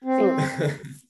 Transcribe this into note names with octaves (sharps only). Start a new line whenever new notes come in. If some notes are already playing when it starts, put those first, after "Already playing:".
C4